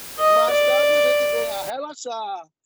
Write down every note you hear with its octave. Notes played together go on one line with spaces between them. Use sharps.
D#5
D5